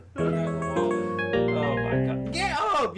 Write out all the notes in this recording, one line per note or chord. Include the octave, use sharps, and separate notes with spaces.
E2 E3 G#3 C#5
E5
C#5
C#5
G2 F3 A#3 C5
C#5
G#5
A#1 A#2 G3 A#3 A#5
C6
A#5
G#5
C2 C3 G3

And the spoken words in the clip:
I got the wallet. Oh my god. Get up!